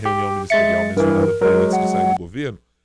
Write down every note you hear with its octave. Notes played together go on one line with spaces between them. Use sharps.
G4
G#3 E5 A6 C#7
G2 E3 A#4
F#3 G#3 A#4
F#5